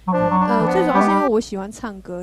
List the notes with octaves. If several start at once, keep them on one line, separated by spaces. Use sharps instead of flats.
F#3
F3 D4
F#3
D4
G3
E3
F3 B3
G3 G4
G#3
G3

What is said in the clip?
嗯呃，最主要是因为我喜欢唱歌。